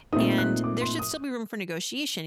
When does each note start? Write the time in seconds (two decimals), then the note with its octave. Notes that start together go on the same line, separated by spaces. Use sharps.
0.13 A#2 A3 C4 D#4 D#6
0.38 F#6
0.64 D6
0.81 C6
0.99 D#6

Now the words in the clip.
and there should still be room for negotiation.